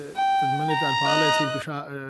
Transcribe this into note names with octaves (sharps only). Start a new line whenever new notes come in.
G5
A#5
D#5 F#6